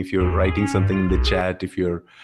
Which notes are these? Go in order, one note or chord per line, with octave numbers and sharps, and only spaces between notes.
E2
G#4
C#4
G2
F4
B1
G#4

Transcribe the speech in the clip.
If you're writing something in the chat, if you're